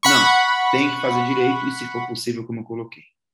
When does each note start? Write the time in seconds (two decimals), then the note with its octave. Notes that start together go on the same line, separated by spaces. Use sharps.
0.03 F#5 B5 C#6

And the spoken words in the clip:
Não, tem que fazer direito e, se for possível, como eu coloquei.